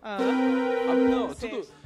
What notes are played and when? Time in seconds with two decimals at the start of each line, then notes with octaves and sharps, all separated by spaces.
0.18 C4 A#4 B4 G5